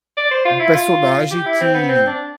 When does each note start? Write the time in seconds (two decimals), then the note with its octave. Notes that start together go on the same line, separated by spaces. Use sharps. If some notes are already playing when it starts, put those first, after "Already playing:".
0.17 D5
0.31 C5
0.45 F4
0.60 E4
0.74 F4
1.31 G4
1.46 E4
1.60 C4
1.74 B3
1.89 C4
2.07 D4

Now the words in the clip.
Um personagem que